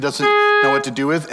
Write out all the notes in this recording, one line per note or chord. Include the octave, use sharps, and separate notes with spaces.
G#4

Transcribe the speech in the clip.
doesn't know what to do with.